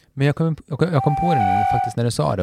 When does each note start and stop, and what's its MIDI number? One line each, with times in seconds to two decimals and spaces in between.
0.96 1.82 79
1.39 1.88 78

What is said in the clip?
Men jag kom- jag kom på det nu faktiskt när du sa det.